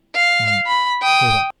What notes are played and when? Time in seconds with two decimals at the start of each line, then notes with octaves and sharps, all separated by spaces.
0.15 F5
0.67 B5
1.02 G5 D#6